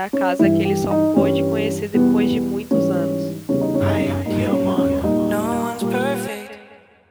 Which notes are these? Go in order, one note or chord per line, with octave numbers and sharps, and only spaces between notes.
C#4
G2 E3 G3 E4
G4
D#4
G2 E3 G3 C#4
E2 B2 G3 B3
G#2 E3 G3 C#4
E2 C#3 G3 C#4
D#4
C#4
D#4
C#4
A#2 G3 D#4
C#4
C#4
A#2 G3 D#4
A#2 G3